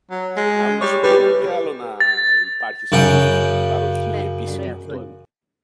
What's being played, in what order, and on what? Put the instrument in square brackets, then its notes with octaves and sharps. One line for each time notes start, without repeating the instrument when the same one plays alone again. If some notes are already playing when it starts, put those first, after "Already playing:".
[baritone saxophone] F#3
G#3
[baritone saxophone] G3 [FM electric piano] C#5
[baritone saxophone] G3 [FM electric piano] G4 B4
[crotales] A6
[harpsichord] F#2 C#3 F#5 G5